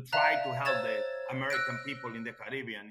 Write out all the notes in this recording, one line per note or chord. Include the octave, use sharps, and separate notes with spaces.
D5 E5 F5 A5 A#5 F#6
C5 C#5 E6 G#6 A6 E7
E6 F#6 A#6 D7